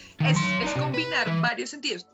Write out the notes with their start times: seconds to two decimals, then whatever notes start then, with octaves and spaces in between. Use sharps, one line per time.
0.20 D#3
0.35 F#3 C6
0.63 D#4 D5
0.76 C3
0.94 B4
1.27 E3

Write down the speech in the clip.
es, es combinar varios sentidos.